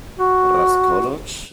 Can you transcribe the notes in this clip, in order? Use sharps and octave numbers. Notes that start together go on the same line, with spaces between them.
F#4